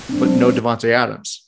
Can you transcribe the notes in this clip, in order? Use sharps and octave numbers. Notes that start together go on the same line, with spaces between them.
F#3 G#3 C4 D4